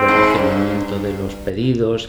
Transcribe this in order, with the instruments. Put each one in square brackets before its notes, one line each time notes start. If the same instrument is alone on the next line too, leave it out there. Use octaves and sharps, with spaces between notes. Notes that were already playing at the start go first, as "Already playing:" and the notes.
Already playing: [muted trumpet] C4
[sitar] G#2
G2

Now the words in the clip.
de racionamiento de los pedidos,